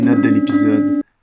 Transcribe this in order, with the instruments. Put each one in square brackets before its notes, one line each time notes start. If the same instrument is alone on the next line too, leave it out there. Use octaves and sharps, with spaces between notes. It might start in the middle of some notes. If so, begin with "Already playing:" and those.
Already playing: [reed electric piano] C4 C#4
[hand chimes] D4
D4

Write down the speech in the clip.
notes de l'épisode.